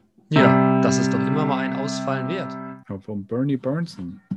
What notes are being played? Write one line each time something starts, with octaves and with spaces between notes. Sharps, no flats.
C3 G3